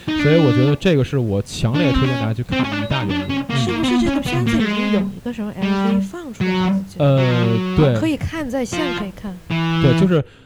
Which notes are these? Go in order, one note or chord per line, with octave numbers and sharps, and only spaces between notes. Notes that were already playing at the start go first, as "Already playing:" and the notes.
D#4
D4
D4
C#4
C4
C#4
C4
C#4
D4
D#4
D4
C#4
A#3
A#3
C4
B3
C#4
B3
A#3
A3
G#3
G3
F#3
F#3
F3
F#3
F3
E3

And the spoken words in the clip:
所以我觉得这个是我强烈推荐大家去看的一大原因。嗯是不是这个片子嗯已经有一个什么 MV 放出来了？我记得，呃，对、哦可以看在线可以看。对，就是